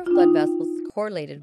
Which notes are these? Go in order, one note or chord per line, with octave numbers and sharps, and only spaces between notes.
D4 D#4 F4 G5